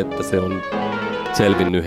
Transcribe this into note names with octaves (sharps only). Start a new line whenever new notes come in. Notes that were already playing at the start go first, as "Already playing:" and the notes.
Already playing: F#2 C#3 E3 G#3
D5
D5
C#5
C#5
A2 E3 G#3 B3 C5
B4
A#4
A4
B4
F#4
F#4
E4
A#2 F3 F4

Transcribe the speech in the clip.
että se on selvinnyt